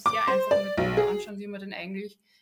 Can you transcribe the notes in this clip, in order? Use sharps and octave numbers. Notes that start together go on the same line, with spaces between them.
D6
C5
D5
B1
G#4